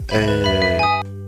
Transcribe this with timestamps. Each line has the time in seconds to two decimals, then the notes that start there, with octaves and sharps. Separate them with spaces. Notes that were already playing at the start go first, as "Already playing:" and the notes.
0.11 E5 B5
0.28 B4
0.44 E5 B5
0.62 E5
0.79 G#5 D#6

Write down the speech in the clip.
Eh,